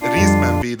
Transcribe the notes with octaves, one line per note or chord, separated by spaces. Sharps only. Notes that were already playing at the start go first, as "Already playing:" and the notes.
Already playing: D4 F4
F2 D3 G3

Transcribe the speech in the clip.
részben véd